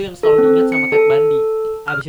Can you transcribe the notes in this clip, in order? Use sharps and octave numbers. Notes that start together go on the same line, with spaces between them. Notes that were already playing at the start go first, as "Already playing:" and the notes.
A4
C4
C#7
A4
F6